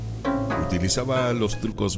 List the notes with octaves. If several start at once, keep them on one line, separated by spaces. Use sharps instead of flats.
C#3 C4 C#4 E4
C#3 F3 D#4 E4 F#4 G#4
B4 C5
G#5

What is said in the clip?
Utilizaba los trucos